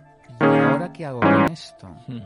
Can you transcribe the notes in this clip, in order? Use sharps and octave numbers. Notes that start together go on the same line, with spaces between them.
D#3 A#3 C#4 G#4
G#2 E3 G3 C#4